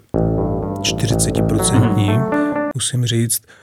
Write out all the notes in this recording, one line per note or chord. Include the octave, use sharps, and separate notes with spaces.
A1
G2
G2
A1
A1
A1
F#3
F#3
A3
D4
D4